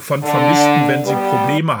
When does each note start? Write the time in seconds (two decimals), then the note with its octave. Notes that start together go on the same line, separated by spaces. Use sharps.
0.22 D3
1.04 G3 B3